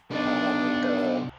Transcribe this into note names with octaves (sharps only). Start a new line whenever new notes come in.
B2 D4 D#4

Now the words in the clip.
呃，我们的